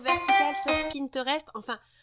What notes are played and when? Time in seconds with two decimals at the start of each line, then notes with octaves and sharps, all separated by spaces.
0.08 F4
0.28 G4
0.68 D#4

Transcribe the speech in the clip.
verticales sur Pinterest, enfin